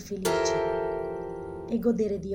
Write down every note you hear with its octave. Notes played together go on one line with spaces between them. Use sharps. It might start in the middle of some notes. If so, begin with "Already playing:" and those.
E3 F4 G4 A4 A#4 C5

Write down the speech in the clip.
felice e godere di